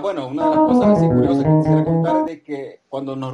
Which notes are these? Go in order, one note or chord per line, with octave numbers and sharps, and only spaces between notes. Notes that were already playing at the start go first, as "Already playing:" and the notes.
D#4
D#4
B3
G#3
E3
B2
C#3
D#3
D#3
E3
D#4